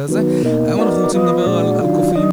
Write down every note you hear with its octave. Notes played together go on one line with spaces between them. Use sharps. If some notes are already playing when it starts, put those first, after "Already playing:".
D#3 F#3 B3
B2 A#3 D#4
B3 D#4 F#4 A#4 D5
F3 B3 F4 B4 D#5
A#2 G#3 D4 F#4 D5
D#3 F#3 D4 F4
D#3 D4 D#5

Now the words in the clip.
הזה. היום אנחנו רוצים לדבר על, על קופאין